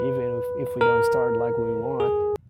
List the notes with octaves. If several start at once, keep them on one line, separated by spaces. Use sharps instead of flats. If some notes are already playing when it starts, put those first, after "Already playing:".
Already playing: B4
A#4
G#4